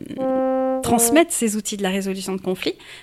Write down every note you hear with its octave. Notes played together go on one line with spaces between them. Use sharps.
C4
A#3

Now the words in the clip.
transmettent ces outils de la résolution de conflits,